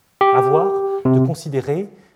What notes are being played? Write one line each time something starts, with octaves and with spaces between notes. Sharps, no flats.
G4
C3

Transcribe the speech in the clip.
avoir de considérer